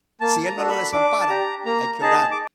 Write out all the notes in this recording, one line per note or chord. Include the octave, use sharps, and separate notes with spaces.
A#3 A5
A#5
D4 F#4 A4
B5
D4 D6
A5
G4 A#5
A#3 A#5
D#4 G#4 A5
D6